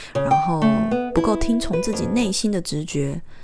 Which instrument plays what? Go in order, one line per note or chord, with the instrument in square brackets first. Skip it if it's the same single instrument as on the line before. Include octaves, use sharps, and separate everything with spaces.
[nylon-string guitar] C#3
G5
A3
B3
E4
B4
F2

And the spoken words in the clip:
然后不够听从自己内心的直觉，